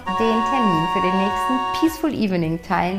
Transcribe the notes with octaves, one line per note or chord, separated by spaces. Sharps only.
F#4 C#5 A#5